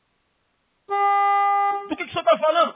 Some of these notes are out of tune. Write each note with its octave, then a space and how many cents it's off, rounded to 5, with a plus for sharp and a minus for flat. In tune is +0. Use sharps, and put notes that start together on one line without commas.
G4 +45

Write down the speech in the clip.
Do que, que o senhor está falando?